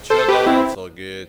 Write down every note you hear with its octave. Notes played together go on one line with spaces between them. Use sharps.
A4 C5
G4 B4
C4 E4